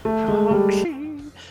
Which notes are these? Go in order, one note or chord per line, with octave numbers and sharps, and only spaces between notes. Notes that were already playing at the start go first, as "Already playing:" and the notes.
A3
G#3
G3